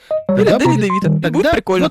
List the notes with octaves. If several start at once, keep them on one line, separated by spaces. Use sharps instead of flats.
D#5
G3 C#5
D#5
C3 A#5
C6
D#3 G3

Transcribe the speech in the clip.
Тогда Или Дэнни будет- Девита. Тогда будет прикольно.